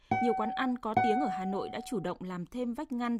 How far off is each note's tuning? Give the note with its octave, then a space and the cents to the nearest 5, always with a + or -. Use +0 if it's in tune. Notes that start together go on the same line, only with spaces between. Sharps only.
F#5 +45
F#5 +15